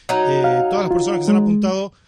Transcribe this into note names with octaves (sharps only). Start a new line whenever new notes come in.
F#3 D#4
F5
F4
G#3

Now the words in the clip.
Eh, todas las personas que se han apuntado